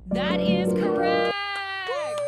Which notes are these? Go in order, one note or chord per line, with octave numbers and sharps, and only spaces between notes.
F#3 D5
D4 B4
D5
F#3
F4 A#4
D4 D5
F5
F4 D#5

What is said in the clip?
That is correct.